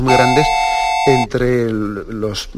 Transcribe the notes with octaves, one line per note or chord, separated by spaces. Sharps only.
F5 F#5 A5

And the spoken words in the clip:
muy grandes entre los